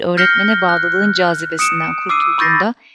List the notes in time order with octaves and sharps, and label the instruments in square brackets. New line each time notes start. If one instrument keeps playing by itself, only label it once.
[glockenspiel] F6 G6 A#6 C7 C#7 G7
F#6
D#6 C#7 D7 E7
D6 E6 C7 D#7
B5 C#6 G6 A6 A#6 C7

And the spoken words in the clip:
öğretmene bağlılığın cazibesinden kurtulduğunda